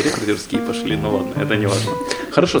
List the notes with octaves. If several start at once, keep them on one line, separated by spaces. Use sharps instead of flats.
A#3
D#2
C4
D3
A2
B4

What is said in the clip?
рекрутерские пошли, ну ладно, это не важно. Хорошо,